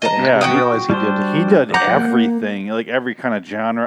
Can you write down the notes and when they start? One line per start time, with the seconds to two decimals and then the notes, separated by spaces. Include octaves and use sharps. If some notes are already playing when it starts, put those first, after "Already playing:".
0.02 D#5 A5 A#5
0.41 F#4 G5 D#6
0.90 G3 D4 C5
1.74 F#5 A#5 D6 G6
1.92 A#3